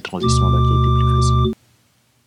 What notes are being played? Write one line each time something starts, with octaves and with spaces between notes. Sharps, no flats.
D2 B2 D6